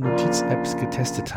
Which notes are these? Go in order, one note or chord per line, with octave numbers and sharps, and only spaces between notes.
C#3 F3 A#3 D4 F4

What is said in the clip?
Notiz-Apps getestet